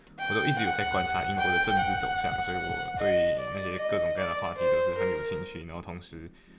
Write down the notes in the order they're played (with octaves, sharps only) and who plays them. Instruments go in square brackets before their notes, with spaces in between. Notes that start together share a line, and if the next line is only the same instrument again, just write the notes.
[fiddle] G5
F#5
G5
F#5
D#5
D5
D#5
D5
C5
A#4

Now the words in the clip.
我都一直有在观察英国的政治走向，所以我对那些各种各样的话题都是很有兴趣，然后同时